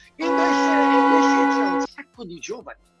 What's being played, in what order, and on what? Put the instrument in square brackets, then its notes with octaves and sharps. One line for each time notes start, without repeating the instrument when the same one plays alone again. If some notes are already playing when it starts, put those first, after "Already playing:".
[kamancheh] C#4 B4